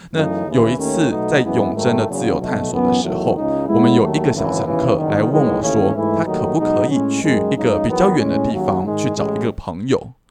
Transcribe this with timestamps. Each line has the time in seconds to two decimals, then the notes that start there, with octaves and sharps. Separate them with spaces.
0.13 F#2 C#3 E3 A3 D#4
0.45 D#2 C#3 E3
0.77 D#2 D#3 A3 C#4
1.09 B1 B2 A3 D#4
1.42 F#2 E3 G#3 B3 E4
1.74 G#2 D#3 F#3 A3
2.06 F#1 E2 C#3 F#3
2.38 B1 B2 A3
2.71 F#2 E3 B3
3.03 E2 D#3 F#3 A3
3.35 C#2 C#3 G#3 D#4
3.67 A2 G#3 B3 E4
4.00 D#2 D#3 F#3 A3
4.32 G#1 F#2 C#3 E3
4.64 D#2 C#3 E3
4.96 F#1 E2 D#3
5.28 B1 A2 E3 G#3 D#4
5.60 D#2 C#3 E3 A3 C#4
5.93 G#2 E3 A3 E4
6.24 D#2 D#3 F#3 A3 D#4
6.57 B1 B2 G#3 D#4
6.89 A2 G#3 C#4
7.21 F#2 D#3 G#3
7.54 F#2 C#3 G#3 D#4
7.86 E2 D#3 F#3 B3
8.18 A2 G#3 C#4
8.50 D#2 C#3 F#3
8.82 G#2 D#3 G#3
9.15 A1 A2 G#3